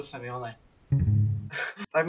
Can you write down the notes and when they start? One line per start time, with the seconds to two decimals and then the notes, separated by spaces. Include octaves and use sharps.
0.92 C#3
0.99 F2
1.07 G#2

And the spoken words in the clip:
sa mi one. tak